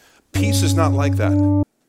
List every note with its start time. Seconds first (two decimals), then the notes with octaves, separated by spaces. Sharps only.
0.35 G2 C#4
1.22 D4